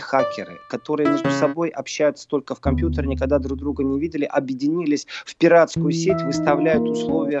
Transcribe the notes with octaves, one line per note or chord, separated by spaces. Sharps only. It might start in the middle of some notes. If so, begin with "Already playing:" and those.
D5
E4
C#3
D#2 D3 B3
E3
E5
D#4
F4
A#3
C#4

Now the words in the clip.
хакеры, которые между собой общаются только в компьютере, никогда друг друга не видели, объединились в пиратскую сеть, выставляют условия,